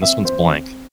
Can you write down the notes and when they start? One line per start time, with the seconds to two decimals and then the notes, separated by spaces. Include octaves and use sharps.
0.01 C4 E5
0.25 C5
0.37 C4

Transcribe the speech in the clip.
This one's blank.